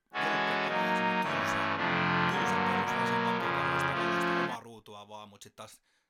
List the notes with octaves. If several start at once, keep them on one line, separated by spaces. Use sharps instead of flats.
E3 G#3 C#4 F#4 A4
F#3 A#3 D#4
G2 E3 A3 C#4
F2 C3 F3 A3 D4
G2 D3 F#3 A#3
B2 F#3 A#3
F2 C#3 F3
F3 A3 C#4 F4